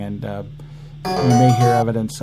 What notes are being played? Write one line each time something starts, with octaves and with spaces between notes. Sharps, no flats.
F#3
F2
F#5
D6
F#4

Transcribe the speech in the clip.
and uh, you may hear evidence